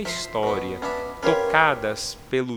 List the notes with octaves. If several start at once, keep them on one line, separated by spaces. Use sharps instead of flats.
F3 E5 C6
B2 B3
B3 C#4 D4 E5
C#4 F4 G4 A#4 B4 C#5